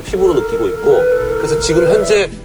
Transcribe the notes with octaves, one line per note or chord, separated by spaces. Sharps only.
A4
A#4
A4
A#4
B4
A4
A#4
A#4
B4
E5